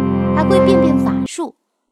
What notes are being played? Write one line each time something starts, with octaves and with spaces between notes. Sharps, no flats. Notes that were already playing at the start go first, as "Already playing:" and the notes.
Already playing: F2 C3 G3 C4
C5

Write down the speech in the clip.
还会变变法术，